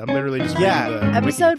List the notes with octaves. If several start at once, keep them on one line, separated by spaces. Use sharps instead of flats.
C#4
F#2 E3 D#4
E4
D#4
D#4
G#2 D#3 C#4
C4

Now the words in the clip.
I'm literally just Yeah. reading the, the episode wiki.